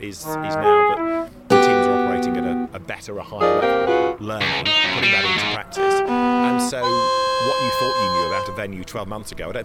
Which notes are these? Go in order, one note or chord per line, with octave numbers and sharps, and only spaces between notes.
D#3
G#4
E4
B3 F#4 G4
F3 D#4 G#4 A#4 D5
A#3 C4 G4 A#4
C#4 F4 F#4 G#4 B4
C#2
D#4
F#2
G3
F#3
G#2
G4
B3
C5 G#5